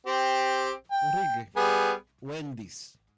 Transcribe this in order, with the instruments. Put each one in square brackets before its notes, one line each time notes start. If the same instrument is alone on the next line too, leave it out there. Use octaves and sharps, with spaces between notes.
[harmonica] C4 G4
G5
G3 B3 G#4